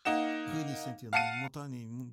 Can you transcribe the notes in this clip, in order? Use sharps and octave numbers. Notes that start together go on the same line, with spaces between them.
A#3 D#4 F#5 E7
F5 F#5 A5 C7 C#7 D#7